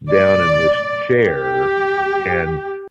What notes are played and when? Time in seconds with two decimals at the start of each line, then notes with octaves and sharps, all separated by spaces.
0.10 D5
1.27 G4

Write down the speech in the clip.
down in this chair and